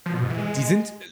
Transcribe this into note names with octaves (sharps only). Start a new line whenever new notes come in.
F3
B2
G#2
E3
G#3